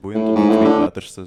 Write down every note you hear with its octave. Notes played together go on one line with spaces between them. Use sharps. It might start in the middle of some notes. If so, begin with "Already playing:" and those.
A2
G#2
A2
D3